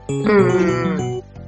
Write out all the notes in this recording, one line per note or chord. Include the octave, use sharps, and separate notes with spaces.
C#3 G#4
G#3
B2 G#4
F#4
F#3 E4
B2 F#4
F#3
B2 F#4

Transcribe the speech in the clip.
うんうん。